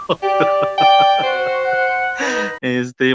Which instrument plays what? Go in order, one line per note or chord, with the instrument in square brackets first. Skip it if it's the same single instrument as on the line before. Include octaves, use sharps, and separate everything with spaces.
[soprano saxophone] G4 [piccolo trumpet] D5
[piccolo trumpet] D5 [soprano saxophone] G5
[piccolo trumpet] F#4 [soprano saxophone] C5
[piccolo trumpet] F#5
[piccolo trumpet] D#4 [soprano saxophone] B4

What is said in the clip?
otros. Este,